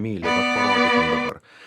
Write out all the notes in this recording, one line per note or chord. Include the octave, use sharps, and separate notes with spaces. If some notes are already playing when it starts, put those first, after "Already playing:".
B3 D5